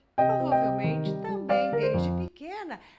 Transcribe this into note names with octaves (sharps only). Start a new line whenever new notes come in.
C3 D#5 G5
C4
D#5 G5
C3
D#3
G3
G3
G3 D5 F5
D3 A#4
C5
F2